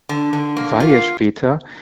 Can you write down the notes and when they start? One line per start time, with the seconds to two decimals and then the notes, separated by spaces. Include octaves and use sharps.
0.09 D3
0.33 D3
0.57 A#3
0.80 F4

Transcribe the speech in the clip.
Weihe später